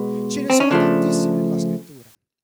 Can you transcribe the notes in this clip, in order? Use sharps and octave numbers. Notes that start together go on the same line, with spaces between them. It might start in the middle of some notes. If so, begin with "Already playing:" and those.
Already playing: B2 G#3 B3
C4
C#4
C#3 F3 A3 D4